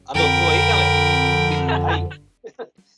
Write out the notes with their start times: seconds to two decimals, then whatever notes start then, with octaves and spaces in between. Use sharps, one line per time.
0.15 F2 D3 A#4 G5 B5